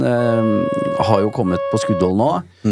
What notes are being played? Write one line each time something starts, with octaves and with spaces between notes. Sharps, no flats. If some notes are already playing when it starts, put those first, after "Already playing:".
C#5
C#5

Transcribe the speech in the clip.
har jo kommet på skuddhold nå.